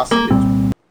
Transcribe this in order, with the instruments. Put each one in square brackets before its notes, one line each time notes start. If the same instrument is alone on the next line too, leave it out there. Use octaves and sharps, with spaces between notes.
[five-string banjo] A#3
[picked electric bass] C2 A#2 G3 C4